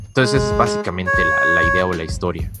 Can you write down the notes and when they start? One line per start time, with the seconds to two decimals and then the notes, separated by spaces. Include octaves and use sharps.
0.22 G#3
1.06 C#5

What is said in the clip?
Entonces esa es básicamente la, idea o la historia.